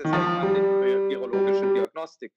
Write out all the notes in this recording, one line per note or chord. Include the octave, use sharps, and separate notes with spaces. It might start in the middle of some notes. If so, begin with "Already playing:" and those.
D#3
F3
G3
G3
G3